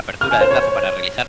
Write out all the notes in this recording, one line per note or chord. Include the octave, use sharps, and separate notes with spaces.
F6
G#5
C5
C#5